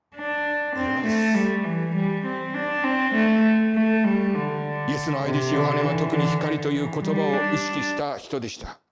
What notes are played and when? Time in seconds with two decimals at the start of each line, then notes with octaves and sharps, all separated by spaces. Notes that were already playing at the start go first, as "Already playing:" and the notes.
0.15 D4
0.76 C4
1.05 A3
1.35 G3
1.64 E3
1.95 G3
2.25 C4
2.54 D4
2.84 C4
3.15 A3
3.75 A3
4.04 G3
4.34 D3
5.23 C3
5.53 D3
5.84 E3
6.13 D3
6.42 D3
6.73 E3
7.03 G3
7.33 D4